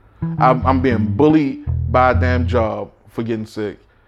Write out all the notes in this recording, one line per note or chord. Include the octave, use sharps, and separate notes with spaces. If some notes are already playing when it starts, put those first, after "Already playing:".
E3
D#3
F1
G2
D4
E1
F2